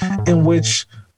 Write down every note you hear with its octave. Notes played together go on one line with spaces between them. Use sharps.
F#3
G3
G#2
A2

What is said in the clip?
in which